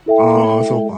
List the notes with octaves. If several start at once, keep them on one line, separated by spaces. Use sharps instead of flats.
E4 A4 E5 G5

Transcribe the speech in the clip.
ああ、そうか。